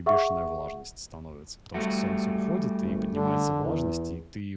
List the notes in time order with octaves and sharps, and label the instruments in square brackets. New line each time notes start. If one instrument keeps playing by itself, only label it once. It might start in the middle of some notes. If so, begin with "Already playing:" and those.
[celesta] G#4 E5 F#5 C#6
[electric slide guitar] G3 A3 F#4
[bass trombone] G#1
D3
E2